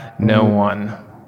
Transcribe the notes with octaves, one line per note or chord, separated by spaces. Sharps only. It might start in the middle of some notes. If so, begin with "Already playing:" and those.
A#2